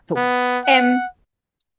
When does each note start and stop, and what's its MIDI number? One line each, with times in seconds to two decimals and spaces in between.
0.16 0.59 59
0.64 1.06 78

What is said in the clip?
So. Ähm,